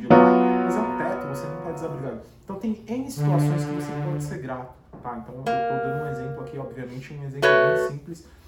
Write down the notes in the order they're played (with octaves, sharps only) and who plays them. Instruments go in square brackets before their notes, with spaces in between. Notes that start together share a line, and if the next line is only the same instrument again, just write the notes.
[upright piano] F#3 B3 F4 F#4
[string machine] D3
[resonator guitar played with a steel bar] A#3
A3 F#4 B4 C#5